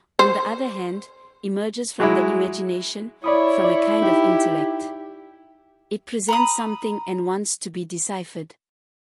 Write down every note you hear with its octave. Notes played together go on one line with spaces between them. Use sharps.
C5
F#3 G#3 E4
E4 C#5 D5 B5 D#6
D5
D#4 G4
A#5 B5 D#6